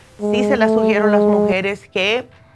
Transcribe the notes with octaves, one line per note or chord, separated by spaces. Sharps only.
G#3
A3
G#3